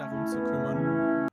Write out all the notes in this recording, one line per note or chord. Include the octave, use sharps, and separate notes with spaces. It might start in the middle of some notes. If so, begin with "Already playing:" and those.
Already playing: A3 C#4
E4
B3
C#3
E3 A3 C#4
E4